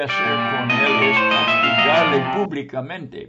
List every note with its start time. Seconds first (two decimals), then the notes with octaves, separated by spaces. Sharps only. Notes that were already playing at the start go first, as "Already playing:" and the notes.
0.09 G3 D5
0.24 A#2
0.39 G3
0.55 A#2
0.70 A2 D#5
0.86 A2 D5
1.01 A2 C#5
1.17 A2 C5
1.31 A#2 D#5
1.47 A#2 E5
1.63 A#2 F5
1.78 F#3 D#5
1.93 F3 D5
2.09 C3
2.25 C3